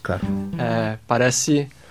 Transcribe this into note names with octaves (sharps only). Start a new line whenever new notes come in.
G2 G3
E3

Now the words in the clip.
Claro. É, parece,